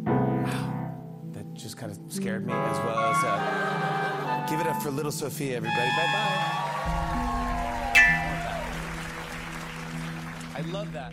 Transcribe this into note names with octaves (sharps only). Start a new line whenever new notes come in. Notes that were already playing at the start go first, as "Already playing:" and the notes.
C2 A2 B3 G#4
C#4 E4 G4 G#4 C#5
F5 C#6
G4 G#4 G5
B3 A5
G#5 A5
A6 B6 C7 D7 E7